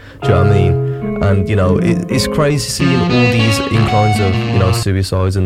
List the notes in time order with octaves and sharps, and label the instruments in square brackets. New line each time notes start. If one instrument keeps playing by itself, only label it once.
[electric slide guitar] C3 E4 G#4 D#5 F5 A5
G#3 A3
D3 G3 A4
E3 F3
G#3 C4 C5 C#5 A#5
[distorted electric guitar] F3
B3
C#4
C#2
F#5
A3
A#2